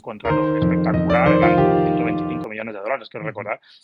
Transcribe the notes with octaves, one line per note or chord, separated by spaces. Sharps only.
A#4
D#3 C5
F2
F2 D#5
D5
D#3 C5
F4
D#3 G4